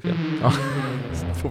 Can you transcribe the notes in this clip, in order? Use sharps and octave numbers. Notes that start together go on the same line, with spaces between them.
F3
E3
D#3
D3
C#3
C#3
C3
B2
A#2
E2
F2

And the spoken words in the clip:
fel. Det får